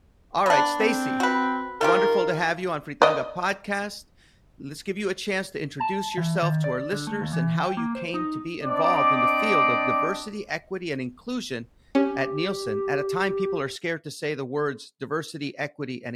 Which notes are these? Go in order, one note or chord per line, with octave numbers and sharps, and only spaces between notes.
B3 D4
C4
F#4 B4
D#3 F4 G4 A#4
D5 D#5
A5
E3
D#3
D5
D3
A3
D#2
E3
G5
A#3
C5
D#4
C4 D4 D5 D#5 D6
C#4 G4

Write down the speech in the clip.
All right, Stacie, wonderful to have you on Fritanga Podcast. Let's give you a chance to introduce yourself to our listeners and how you came to be involved in the field of diversity, equity, and inclusion at Nielsen at a time people are scared to say the words diversity, equity, and